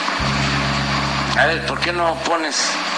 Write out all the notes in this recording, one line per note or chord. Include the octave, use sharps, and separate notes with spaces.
C#2 C3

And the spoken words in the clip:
A ver, ¿por qué no pones